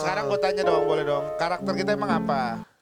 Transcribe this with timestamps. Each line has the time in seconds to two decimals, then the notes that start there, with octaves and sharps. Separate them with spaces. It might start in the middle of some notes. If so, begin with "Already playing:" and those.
0.22 G#4 D5
0.64 F4 A4 D5
1.10 D#5
1.60 C#3 G3
2.09 F3 A3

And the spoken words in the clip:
sekarang gue tanya dong, boleh dong. Karakter kita emang apa?